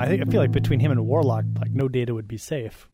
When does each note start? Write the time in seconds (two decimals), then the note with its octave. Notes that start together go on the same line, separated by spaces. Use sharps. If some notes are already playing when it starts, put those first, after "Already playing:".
Already playing: A2 E3 G3 C4
0.27 A2 E3 B3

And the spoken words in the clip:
I think I feel like between him and Warlock, like no data would be safe.